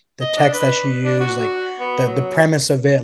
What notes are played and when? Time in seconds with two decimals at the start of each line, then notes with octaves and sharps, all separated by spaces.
0.21 D#5
0.37 D4
0.53 B4
1.04 D4
1.20 F#4
1.39 F#4
1.80 B3
2.06 F#3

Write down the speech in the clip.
the text that she used, like the the premise of it.